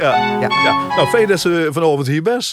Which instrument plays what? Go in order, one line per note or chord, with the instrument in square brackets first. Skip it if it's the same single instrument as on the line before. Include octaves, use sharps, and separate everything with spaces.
[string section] B2 G#3 F#5 A5
C#3 F#3 A5 C#6
C#3 F#3 G#5 B5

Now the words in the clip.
Ja, ja. ja. Nou, fijn dat ze vanavond hier best.